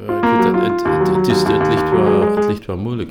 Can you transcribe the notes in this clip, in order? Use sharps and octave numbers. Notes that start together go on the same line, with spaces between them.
F4
A#3
F#3
F4
F4
D#2
F#3
F#3
D#2
D#2
D#2
D#2
F#3
G#3
G#3
G#3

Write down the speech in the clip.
ik weet het, het, het, is, het, ligt wat, het ligt wat moeilijk.